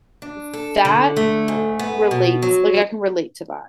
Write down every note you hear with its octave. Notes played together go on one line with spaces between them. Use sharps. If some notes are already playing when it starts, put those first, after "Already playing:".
D4
A4
D3
A3
G#2
B3
B2
F#3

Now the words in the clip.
that relates like I can relate to that.